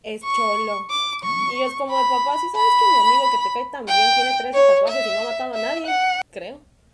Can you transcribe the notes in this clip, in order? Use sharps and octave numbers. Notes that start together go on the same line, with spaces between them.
C#6
D6
C#6
B5
B5
G5
C#5
E5
E5
F#5